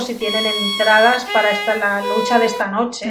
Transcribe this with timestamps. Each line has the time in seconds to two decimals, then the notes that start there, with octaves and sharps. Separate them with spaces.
0.23 C#6
1.27 G#4
2.00 B4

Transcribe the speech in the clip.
si tienen entradas para esta, la lucha de esta noche.